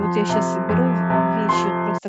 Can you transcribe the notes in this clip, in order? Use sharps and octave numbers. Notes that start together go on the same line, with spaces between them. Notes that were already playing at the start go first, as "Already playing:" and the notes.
Already playing: F2 F3 C6
C3
F2
C3
F3 C6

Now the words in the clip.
вот я сейчас беру вещи вот просто